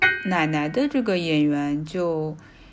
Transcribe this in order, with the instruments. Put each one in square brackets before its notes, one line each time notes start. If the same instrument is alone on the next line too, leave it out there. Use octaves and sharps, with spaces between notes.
[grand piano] F#6 G6 A#6 C7 C#7 D#7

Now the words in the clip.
奶奶的这个演员就